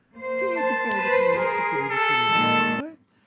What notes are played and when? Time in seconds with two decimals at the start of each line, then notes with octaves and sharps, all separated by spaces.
0.16 A#3 C5
0.57 A5
0.95 B4 C5
1.37 G#4 A#4
1.90 A4
2.30 A#2 D#3 G#3